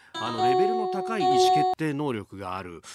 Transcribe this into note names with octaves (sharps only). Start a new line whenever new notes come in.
E4
D#4
F#4
F#4
F#4
F#4